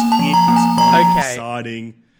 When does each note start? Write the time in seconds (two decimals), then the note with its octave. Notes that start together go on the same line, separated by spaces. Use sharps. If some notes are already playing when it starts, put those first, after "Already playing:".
Already playing: A#3 G#5
0.12 A5
0.19 F3
0.33 A#5
0.48 A#3
0.56 G#5
0.78 F3 A#5